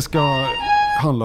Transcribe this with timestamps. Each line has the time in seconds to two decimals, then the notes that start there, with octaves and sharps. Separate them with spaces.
0.14 A#5
0.62 G#5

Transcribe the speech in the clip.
ska handla